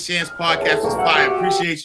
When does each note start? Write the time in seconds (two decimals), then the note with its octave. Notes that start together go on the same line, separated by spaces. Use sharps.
0.22 F6
0.48 E2 C#5
0.62 G#4 A4 A5
0.83 B1 A#3 G5 C#6
0.98 E5 F#5 E6
1.14 F#4 G4